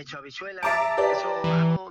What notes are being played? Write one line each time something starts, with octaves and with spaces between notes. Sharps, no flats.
E5 A5 A#5 D6 A6 D7
G4 B4 D5
E3